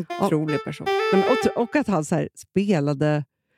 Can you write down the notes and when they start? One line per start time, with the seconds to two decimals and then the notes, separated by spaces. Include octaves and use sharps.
0.10 F4
0.48 A4
0.86 G4
0.99 A4
1.14 G4
1.27 A4
1.41 G4